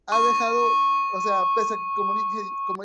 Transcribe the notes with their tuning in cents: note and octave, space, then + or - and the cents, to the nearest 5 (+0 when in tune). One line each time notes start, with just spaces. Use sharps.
C#6 -15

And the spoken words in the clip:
ha dejado, o sea, pese a, como dije, como